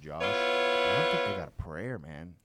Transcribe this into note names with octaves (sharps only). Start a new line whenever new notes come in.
B3 E4 F4 B4 C#5